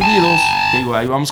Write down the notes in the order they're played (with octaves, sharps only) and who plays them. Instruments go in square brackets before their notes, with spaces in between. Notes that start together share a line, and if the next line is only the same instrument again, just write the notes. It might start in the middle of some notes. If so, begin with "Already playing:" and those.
[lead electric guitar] G#5 A5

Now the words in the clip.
Unidos, te digo, ahí vamos